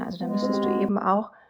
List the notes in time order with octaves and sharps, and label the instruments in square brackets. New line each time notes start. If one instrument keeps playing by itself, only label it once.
[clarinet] G#3 [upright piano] B3
[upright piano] C4
G4
F#4